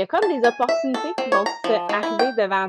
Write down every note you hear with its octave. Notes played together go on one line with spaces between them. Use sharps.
A5
G#5
E5
A4
C4
C#5
A#5
F3
G#3
E4
G5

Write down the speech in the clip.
a comme des opportunités qui vont se arriver devant